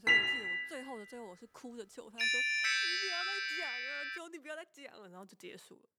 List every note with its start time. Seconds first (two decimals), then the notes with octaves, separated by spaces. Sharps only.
0.07 B6 F7
2.18 A6 D7 D#7 F7
2.64 E6 G6 G#6 B6 C#7 E7
3.21 E6